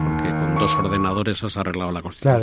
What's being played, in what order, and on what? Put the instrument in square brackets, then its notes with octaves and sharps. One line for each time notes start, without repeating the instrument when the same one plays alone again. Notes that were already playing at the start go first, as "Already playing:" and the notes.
Already playing: [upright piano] D#2 D#3
C#6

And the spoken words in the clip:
porque con dos ordenadores has arreglado la constitución.